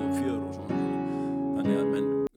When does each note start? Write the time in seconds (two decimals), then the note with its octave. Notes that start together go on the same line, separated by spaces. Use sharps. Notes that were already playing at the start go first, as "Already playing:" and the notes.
Already playing: F#2 D3 F#3 C#4 F#4
0.69 E2 C#3 F#3 C#4 F#4
1.64 E2 C#3 G#3